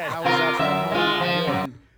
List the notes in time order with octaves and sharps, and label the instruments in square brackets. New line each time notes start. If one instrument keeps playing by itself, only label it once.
[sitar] C3 F4 A#4
F#2 E5
G#3 F4
F3
F#2